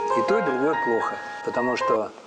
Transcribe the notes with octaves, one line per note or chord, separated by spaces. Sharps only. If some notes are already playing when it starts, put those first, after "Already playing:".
Already playing: G#4 A#4 G#5 A#5
C5 C6
F5 F6
G#5 G#6
A#5 A#6
G#5 G#6
A#5 A#6
C5 C6